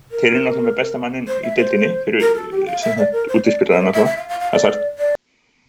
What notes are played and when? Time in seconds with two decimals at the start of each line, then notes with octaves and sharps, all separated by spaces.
0.11 A#4
1.27 C5
1.43 E5
1.58 C5
2.21 A#4
2.35 A4
2.51 G4
2.66 F5
2.82 E5
2.98 D5
3.12 A#4
3.28 C5
3.44 D5
3.71 C5
3.83 E5
3.94 E5
4.05 E5
4.18 F5
4.29 F5
4.40 F5
4.52 D5
4.98 D5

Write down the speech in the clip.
þeir eru náttúrulega með besta mannin í deildinni fyrir sem þetta útispilraðan náttúrulega Hazard.